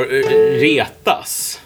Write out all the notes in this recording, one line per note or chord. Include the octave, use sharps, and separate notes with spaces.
F#3 A4